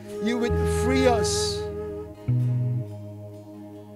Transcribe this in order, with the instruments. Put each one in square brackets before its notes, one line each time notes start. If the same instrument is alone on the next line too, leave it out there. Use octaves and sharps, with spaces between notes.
[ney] G#4
[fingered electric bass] E2
B2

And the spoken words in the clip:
you would free us